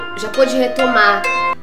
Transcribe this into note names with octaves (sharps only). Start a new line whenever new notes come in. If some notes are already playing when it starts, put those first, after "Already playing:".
Already playing: F4
D#5
F4
C5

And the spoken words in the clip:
já pôde retomar